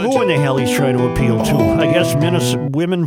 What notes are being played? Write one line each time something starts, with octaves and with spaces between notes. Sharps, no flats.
B4
D4
B3
G4
E3
A3
G3
E4
E3
B2
B2
B3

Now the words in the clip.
who in the hell he's trying to appeal to. Oh. I guess Minnes- women